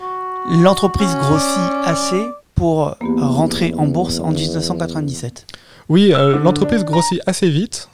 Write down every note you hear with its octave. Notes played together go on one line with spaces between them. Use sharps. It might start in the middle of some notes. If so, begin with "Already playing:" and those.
F#4
C#4
D5
E2 A#3 B3 G4
E6
D3
D4
A#5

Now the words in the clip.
L'entreprise grossit assez pour rentrer en bourse en 1997. Oui, euh, l'entreprise grossit assez vite.